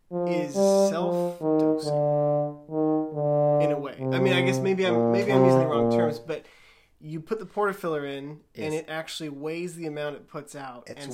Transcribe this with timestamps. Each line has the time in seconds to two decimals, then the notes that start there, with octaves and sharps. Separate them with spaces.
0.12 F3
0.55 G3
0.98 F3
1.41 D#3
1.84 D3
2.71 D#3
3.14 D3
4.00 C3
4.86 A#2
5.28 C3
5.72 A#2